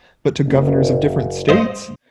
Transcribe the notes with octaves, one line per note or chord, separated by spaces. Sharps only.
F#1
C5 D#5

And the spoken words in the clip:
but to governors of different states